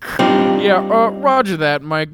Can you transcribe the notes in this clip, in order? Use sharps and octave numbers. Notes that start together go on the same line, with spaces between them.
G3 C4 D4 D#4 F4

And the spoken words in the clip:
Yeah, uh, Roger that, Mike.